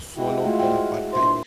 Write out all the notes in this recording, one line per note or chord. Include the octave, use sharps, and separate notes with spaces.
G#3 E4 F#4 G5
A3 F4
C5 D5 G5
G2 A#2 E4 C5 E5 C6